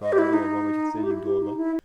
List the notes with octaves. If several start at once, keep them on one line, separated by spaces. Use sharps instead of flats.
D#5
G4
E4
D#4
E4
G4
E4
G4
D#4
E4